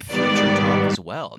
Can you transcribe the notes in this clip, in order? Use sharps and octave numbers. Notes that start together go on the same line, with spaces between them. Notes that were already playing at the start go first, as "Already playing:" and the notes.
G#2 D#3 G3 B3 D5